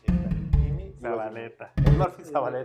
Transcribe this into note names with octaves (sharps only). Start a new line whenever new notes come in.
F3
D#3
D3
C#3
D3